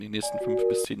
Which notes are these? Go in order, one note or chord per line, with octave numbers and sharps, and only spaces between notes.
D5 G#5
F#4
A#4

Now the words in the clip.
den nächsten fünf bis zehn